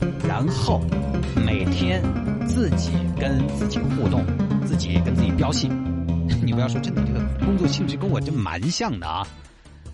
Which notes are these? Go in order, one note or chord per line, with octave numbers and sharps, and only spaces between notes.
C#3 F3
C#3 E3
C3
E2
C#2 G3
C3 F3
F2 C4
C4
F2
C#4
A#2 C4
C2 C4
A#3
C#3 G#3
A#3
E2
E2 G3
E2 F3
C#2
C#2
C#3 G#3
A#3
C#3
C4
F2 C#4
C4
C#3 A#3
G3
C#3 G#3
G3
E2 F3
E2 F3
G3
E2 G#3
C4
C3 C4
A#3
C3
C4
E2
E2
A#2
A#2
C#3 A#3
C#2 G#3
C2 G#3
C2 C4
C#3 C#4
C#3
C#3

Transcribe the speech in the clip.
然后每天。自己跟自己互动，自己跟自己飙戏，你不要说真的，这个工作性质跟我就蛮像的啊。